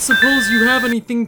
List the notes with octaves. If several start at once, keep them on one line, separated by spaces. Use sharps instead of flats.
G6
A6